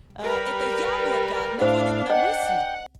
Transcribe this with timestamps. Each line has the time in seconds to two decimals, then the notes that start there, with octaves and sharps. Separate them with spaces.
0.22 G3 A#4 B4 B5
1.61 A2 D4 E4 C5 F5
2.10 D#5 F#5 G5